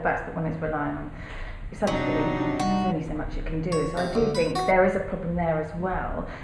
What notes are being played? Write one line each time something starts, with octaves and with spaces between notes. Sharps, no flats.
C3 F#3 D4 D#4
G3 F#4
C#5
C3
D2
B4
F#4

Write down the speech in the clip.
best, but when it's relying on subsidy, you know, it's only so much it can do. So I do think there is a problem there as well